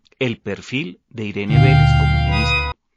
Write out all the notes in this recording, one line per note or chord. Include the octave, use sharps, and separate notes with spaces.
D2 A#2 D3 F5 G5
B4 D#6